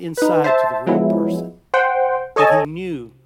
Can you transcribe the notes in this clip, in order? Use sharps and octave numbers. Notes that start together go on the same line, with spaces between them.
D#4 B4
C5 E5 A5
F3 F#3 G#3 B3 E4
C5 F#5 G5
A4 C#5 D#5 G#5 A5